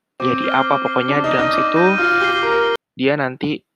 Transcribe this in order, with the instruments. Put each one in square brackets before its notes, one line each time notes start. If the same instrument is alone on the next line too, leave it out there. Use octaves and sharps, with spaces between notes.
[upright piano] C4 [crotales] D6
[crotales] F6 C7 G7
D6
F6 C7 G7
[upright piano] D4 [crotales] D6
[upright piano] D#4
[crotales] G6 A#6 D#7
[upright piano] D#4
[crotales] D6
G6 A#6 D#7
[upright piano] F4 [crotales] F6
[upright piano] G4 [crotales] C7 G7
[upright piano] A#4 [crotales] F6